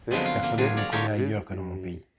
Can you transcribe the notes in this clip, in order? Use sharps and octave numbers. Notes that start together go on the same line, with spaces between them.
D3 F3 F#3 G#3 B3 C4
F4
F#3 A#3
F#3 D4 F4 G#4
C#5 D5 A#5
D3 F4 G4 A4 A#4 C#5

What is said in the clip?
Personne ne me connaît ailleurs que dans mon pays.